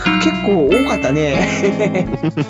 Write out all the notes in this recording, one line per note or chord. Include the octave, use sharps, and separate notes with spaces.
F#3 G3 D#4 F4
C#4 A4 E6 C7
E3 G#3 C4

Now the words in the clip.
結構多かったね。